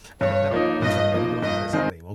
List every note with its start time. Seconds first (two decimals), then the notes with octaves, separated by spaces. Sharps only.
0.20 G2 C#5
0.51 F3 A#3 D#4
0.81 G2 D#5
1.11 F3 A#3 D#4
1.42 G2 D#5
1.73 D#3 G#3 C4 D#4